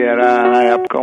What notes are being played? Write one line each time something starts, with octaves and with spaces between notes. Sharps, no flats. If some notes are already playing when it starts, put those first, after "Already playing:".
Already playing: C#4 F#4
F#4
F#4